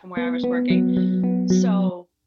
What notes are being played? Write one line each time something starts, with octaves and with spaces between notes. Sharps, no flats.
B3
B3
F#3
F#3
B3
F#3